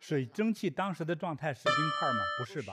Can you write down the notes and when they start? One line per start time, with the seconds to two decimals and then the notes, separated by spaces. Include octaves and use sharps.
1.66 D5 D#6 E6 A6